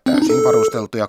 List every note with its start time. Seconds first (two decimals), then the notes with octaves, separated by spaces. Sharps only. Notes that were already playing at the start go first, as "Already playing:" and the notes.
0.06 C4
0.14 D4
0.22 D#4
0.29 A4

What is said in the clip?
täysin varusteltuja